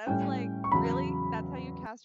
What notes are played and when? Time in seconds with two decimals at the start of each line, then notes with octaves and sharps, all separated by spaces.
0.07 A2 G3 C#4 G5
0.64 C#6
0.72 E2 C#3 F#3 B5